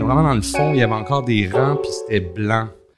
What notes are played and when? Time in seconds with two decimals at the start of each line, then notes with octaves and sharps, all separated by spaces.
0.01 B1 C#4
0.54 F#4 C#5 F#5 G#5 C#7 D#7
1.53 F#4 G4 A4 C5 C#5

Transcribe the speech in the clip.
Vraiment dans le fond, il y avait encore des rangs, puis c'était blanc.